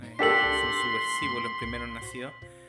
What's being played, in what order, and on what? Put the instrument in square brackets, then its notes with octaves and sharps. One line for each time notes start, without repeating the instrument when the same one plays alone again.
[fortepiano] D4 G4 A4 [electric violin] C6 [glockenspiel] B6 F#7